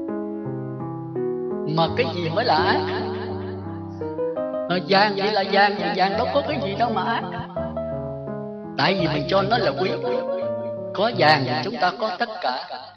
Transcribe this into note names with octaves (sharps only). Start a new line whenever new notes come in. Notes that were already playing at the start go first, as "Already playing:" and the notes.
Already playing: C#4 E4
G#3
C3
E3
B3 F#4
G#3
G#2
D#3
G2 F#4
A3
G2
E3
D#4 A#4
B4
C4 D#5
D#5
D3
G3
A3
F3
F#2 E5
C#3
A3
F3
D#2 E5
E5
C#3
G#3
E3
D5
C#2 D#5
C3
C#4
A#4
A#3 B4
C5
C#5
A2 D5
F#3
B2
B3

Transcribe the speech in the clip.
Mà cái gì mới là ác? À, vàng chỉ là vàng chứ vàng đâu có cái gì đâu mà ác. Tại vì mình cho nó là quý có vàng thì chúng ta có tất cả.